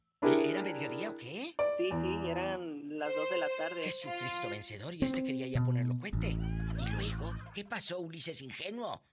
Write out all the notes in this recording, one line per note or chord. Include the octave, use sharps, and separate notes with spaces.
D4 E4 G4 G#4 A#4
D5
E2
C5
F4
C4
B2
A1